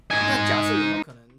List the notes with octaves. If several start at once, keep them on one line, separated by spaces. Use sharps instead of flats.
D#4 G#5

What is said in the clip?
嗯、那假设有没有可能？